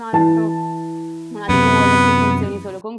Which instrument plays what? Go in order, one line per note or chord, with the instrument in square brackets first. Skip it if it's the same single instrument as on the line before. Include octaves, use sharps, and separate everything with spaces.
[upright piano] E3 A5
[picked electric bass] F#2 C3 [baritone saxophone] B3